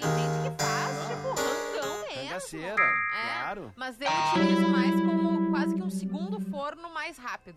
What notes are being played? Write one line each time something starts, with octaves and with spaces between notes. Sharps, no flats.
D#2 D#3 G#3
D3 G3 F5
G#3 C#4 D4 A#4
G#3
D#6 E6 G#6 A#6 C7 D7
G5 A#5
F#3 G3 E4